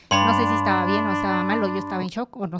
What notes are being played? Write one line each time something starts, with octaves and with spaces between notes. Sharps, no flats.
G2 D4 C#5 B5 C6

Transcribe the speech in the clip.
no sé si estaba bien o estaba mal o yo estaba en shock o no